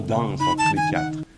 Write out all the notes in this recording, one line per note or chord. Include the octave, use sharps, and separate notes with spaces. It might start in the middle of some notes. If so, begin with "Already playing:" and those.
Already playing: C#3 B3
C#3
D#4 B5
A5
D#3
G#5
D#4
F#5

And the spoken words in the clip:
danse entre les quatre.